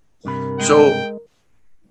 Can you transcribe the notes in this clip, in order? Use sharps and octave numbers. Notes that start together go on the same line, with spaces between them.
G2 C3 A#4 B5
G#3 G5